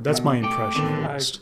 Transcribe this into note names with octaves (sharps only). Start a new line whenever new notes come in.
B2
A3 G5 D6
D3 D#3 B3 C4 A4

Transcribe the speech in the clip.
That's my impression, at least.